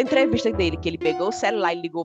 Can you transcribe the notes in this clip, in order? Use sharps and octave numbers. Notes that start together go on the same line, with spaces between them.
D#4 E4 C5 C#5 E5
G1 E2 E3
F4 F#5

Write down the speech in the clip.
entrevista dele, que ele pegou o celular e ligou